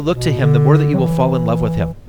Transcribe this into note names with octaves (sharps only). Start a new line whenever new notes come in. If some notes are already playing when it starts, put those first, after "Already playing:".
B2
D3
F#3
E3